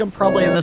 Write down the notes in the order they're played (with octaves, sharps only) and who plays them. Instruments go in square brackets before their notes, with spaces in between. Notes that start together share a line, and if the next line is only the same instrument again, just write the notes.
[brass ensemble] C2 C3 D#3 C#5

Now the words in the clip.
I'm probably in the